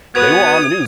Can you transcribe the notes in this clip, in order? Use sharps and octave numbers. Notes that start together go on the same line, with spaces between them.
B3 F#4 B4 D#6 G#6 F7